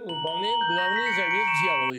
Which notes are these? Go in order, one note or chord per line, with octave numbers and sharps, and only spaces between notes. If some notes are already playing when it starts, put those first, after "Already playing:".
Already playing: F#6
A#5 F#7
A#5 G7
A#5 F#7
F#6 G6
C#6 A#6
F#6 B6
C#7
F#6 D7
A#5 D7
C#6 E7
C#6 F#7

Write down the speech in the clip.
выполняет главный завет дьявола–